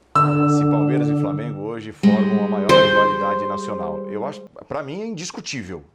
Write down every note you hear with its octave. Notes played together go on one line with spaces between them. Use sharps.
D3 E6
G3 G#3
C5